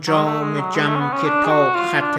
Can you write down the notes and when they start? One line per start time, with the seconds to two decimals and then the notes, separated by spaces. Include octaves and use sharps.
0.08 F#3
0.17 G#3
0.26 A3
0.42 G#3
0.59 F#3
0.75 G#3
0.88 A3
0.96 C#4
1.00 B3
1.13 C#4
1.25 D4
1.45 G#4
1.50 F#4
1.75 F4
2.01 D4